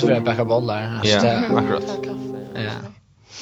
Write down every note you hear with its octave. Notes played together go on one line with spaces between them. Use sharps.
D#3 A#3 F4 A#4
C3 G#3 C4